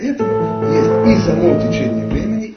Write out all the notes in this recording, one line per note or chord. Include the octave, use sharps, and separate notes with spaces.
A2 A4
E3
A2 A4
A4
E3
C5
A2 C#5
E3
A2 D#5
E3
A2
E3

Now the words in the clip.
этому есть и само течение времени,